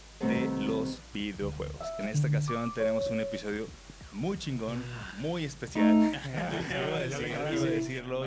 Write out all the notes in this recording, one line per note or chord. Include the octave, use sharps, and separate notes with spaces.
C3 D#3 G3 A3 B3 C4
D2
E5
D3
D6
C#5
A3 D#4
F#3
B3
E4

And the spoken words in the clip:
de los videojuegos. En esta ocasión tenemos un episodio muy chingón, muy especial. iba, a decir- iba a decirlo,